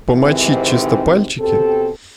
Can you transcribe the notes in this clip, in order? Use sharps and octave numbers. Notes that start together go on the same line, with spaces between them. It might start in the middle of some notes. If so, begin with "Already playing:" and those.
G#2 C3 D#3 E3 C4
B2 C4 G4 A4